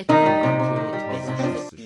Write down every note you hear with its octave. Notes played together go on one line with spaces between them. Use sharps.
D#3 D#4
G3
C3
C3
D#3
G3
C3
C3
C4
F3 D4